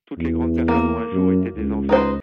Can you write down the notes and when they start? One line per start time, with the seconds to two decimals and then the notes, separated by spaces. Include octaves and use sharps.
0.18 E2
0.68 A#3
1.12 F#2
1.55 C#2
1.89 D#4 B4 C5